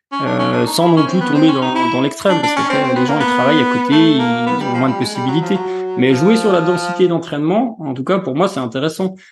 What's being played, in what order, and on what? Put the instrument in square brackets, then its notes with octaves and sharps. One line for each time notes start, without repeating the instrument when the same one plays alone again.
[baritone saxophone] C#4
D4
C#4
D4
D#4
E4
C#4
C4
B3
C4
C#4
D#4
E4
D4
D4
C#4
C4
C4
B3
A#3
B3
A3
A#3
B3
G3
F3
G3
G#3
G3
F#3
F3
F#3
F3